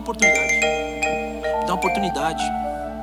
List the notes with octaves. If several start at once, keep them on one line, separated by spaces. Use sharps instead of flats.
A#4 D#5 G5 C7
D7
C7
A#4 D#5 G5 D#7
A#4 D#5 G5 D#7
A#4 D#5 G5
C5 F5 D7